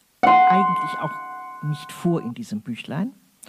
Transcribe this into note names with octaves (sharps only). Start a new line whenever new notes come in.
F#5 C6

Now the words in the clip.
eigentlich auch nicht vor in diesem Büchlein.